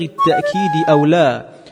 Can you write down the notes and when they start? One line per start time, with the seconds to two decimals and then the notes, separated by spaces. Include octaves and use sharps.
0.19 C#6
0.31 F#5
0.42 D5
0.54 G#5